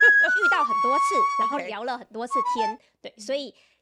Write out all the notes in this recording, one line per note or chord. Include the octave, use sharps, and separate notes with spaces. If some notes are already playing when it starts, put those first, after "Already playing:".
Already playing: G#6
F#6
F6
D6
C#6
C#6
B5
A5